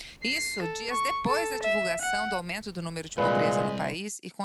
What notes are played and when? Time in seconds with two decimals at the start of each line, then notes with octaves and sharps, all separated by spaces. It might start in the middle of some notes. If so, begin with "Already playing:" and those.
0.24 C7
0.63 A4
0.91 C#6
1.28 A4
1.63 E5
2.01 F#5
3.18 C2 F2 A#2 G#3 B4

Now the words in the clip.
Isso dias depois da divulgação do aumento do número de pobreza no país e com